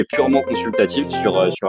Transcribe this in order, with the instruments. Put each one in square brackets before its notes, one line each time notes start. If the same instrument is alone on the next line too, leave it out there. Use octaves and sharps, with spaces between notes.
[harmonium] F2 [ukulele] D5
[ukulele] C5
[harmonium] F2 [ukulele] C5
[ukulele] A#4
[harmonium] F2 [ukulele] C5
[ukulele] A#4
[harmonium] C3
[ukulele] G4
[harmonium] E3 [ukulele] F4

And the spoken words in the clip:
est purement consultatif sur euh, sur